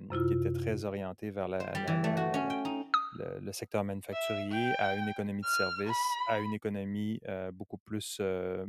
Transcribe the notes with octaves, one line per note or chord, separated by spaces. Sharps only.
F#2 C3 E4 F4
C5
G3
E3
A3
F#4
C#4
G5
D#4
D#6
E5
G5
F6
B5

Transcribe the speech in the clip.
qui était très orientée vers la, la, la, la- la- le, secteur manufacturier à une économie de service, à une économie euh, beaucoup plus euh,